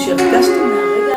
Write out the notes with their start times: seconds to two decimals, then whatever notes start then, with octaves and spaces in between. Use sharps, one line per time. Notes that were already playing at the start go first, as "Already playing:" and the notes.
Already playing: C#4
0.18 F#4
0.27 F4
0.33 F#4
0.46 G#4